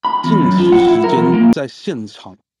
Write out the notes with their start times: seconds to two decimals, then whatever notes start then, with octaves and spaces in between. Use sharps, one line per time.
0.05 B5
0.24 E2
0.42 F#2
0.58 F3
0.72 F#5
0.87 E4
1.04 A#4
1.17 F3
1.34 A#3